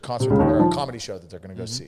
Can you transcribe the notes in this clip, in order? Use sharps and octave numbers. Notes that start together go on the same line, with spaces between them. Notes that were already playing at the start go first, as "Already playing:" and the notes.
C3
C#2 C#3
D#2 D#3
D#3
F3